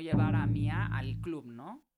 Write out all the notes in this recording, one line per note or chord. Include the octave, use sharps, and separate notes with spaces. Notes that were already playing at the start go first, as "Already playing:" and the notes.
A1 A#2 G3 D4